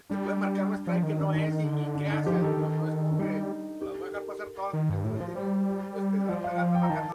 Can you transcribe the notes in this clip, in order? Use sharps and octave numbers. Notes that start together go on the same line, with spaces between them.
G3 D4
F3
D#3
D4
D#4
D3
D4
D4
D#4
F3 G4
D#3 A4
D#3
D4
G3 D#4
G4
A4
A#4
D#3
G2
A2
F3
G3 C5
F3 D5
F5
G5
A#5
D#3 A5